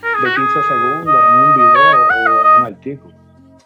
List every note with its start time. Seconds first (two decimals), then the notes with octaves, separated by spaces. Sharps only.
0.03 A#4
0.14 G#4
0.25 F#4
0.37 G#4
1.07 D#5
1.58 D#5
1.75 C#5
1.92 D#5
2.10 F#5
2.27 D#5
2.43 D#5